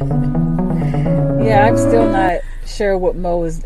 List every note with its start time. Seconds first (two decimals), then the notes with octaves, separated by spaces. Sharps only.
0.01 C#3
0.11 D3 B3
0.35 E3
0.59 F#3
0.70 E3
0.82 D3
0.94 D3
1.05 E3 C#4
1.18 D3 C#4
1.30 C#3
1.37 B2 B3
1.53 A2 C#4
1.70 E4
1.85 D4
2.01 E4